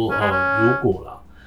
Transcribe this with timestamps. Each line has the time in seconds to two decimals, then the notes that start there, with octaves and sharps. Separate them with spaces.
0.11 C#4
0.21 G#3
0.31 C#4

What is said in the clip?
呃，如果啦，